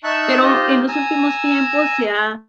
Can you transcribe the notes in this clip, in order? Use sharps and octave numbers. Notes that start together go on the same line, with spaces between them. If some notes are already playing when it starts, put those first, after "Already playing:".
D#4 E5 A5 C#6 F#6
D#4 F4 G4 C5 D#5
G#5 A#5 E6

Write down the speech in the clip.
Pero en los últimos tiempos se ha